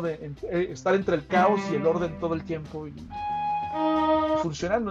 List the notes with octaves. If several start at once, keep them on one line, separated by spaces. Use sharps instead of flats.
G3
G#5
D#4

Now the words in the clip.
De eh, estar entre el caos y el orden todo el tiempo y, funcionando.